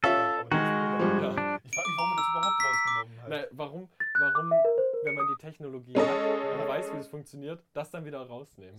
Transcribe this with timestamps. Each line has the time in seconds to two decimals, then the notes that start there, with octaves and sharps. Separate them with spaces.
0.04 C#4 F4 A4 E5
0.52 D#3 G#3 F#4
0.99 G2 F3
1.38 D4
1.73 D7
1.85 D6
1.99 A#5
2.18 E6
2.43 E6
2.60 B6
2.73 B6
2.88 D6
4.00 A6
4.15 F#6
4.35 D6
4.51 E5
4.65 A#4
4.78 C5
4.93 A#4
5.07 C#7
5.20 D#6
5.95 G#3 C#4 A4 D#5